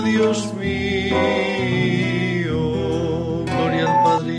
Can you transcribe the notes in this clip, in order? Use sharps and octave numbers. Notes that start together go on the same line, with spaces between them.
G#3
C4 D#4 F#4 B4
D3
F#3 C4
A5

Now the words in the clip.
Dios mío. Gloria al Padre